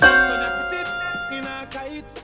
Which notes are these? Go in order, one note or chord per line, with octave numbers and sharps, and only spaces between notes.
C4 F#4 C#5 F5 G6